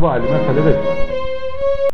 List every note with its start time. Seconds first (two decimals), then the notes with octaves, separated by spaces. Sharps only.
0.20 E3 G#3 B3 D#4 C5
0.51 C#5
0.81 C#5
1.12 C5
1.57 C#5